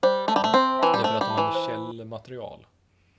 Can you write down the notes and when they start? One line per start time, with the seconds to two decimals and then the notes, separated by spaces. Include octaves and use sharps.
0.03 G3 C5
0.28 A3 E5
0.31 G3 A5
0.44 A3
0.54 C4 C5
0.79 E3 E5 A5
0.94 G3
1.04 A3 C5
1.21 G3
1.29 E5 A5
1.38 E3
1.55 C5